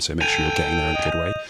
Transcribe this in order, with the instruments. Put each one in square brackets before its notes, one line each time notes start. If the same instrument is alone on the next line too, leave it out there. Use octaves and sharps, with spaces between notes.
[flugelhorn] A4 [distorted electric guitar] G5 G#5 [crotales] G6 D#7 F7
[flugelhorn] D#5